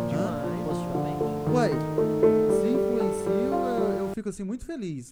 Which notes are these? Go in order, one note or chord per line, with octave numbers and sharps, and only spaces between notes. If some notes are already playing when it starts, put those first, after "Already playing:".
Already playing: A#2 F3
D4
F3
F3
D3
A3
D#3
D#4
A3
A3
G3
G3
A4
G3
F4
G3